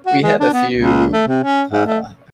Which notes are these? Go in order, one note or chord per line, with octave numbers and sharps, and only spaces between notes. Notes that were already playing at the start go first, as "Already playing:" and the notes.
F#4
G#3
D4
B3
C#2
A3
C3
C#4
G#2
A3